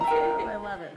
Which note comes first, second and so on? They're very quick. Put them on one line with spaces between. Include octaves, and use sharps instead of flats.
A#5 E5 G5 A#4